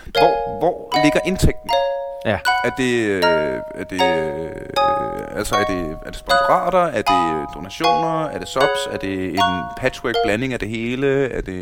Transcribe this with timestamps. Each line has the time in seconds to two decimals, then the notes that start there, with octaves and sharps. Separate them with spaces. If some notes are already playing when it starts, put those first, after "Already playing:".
0.15 A#4 C#5 F5 G#5
0.92 D#5 F#5 B5
1.69 C#5 F5 A#5
2.45 F#5 B5 F#6
3.22 D#5 A#5 F6
3.99 G#4 C#5 F#5 A#5
4.76 C#5 G#5 D#6
5.53 D#5 F#5 C#6
6.30 C#5 F5 B5 D#6 F#6
7.07 F5 G#5 B5 D#6
7.84 B4 F5 G#5 C#6
8.61 G#4 C#5 F#5 B5 F#6
9.37 F5 A#5 C#6 F#6
10.14 A#4 F5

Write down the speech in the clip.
Hvor, hvor ligger indtægten? Ja. Er det, øh, er det, øh, altså er det, er det sponsorater, er det donationer, er det subs, er det en patchwork blanding af det hele, er det...